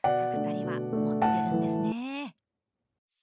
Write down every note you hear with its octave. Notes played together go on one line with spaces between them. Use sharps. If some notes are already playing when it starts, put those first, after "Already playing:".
B2 D5 F#5
A3 D4
B2
A3 D4
A2 F#5 A5
E3 A3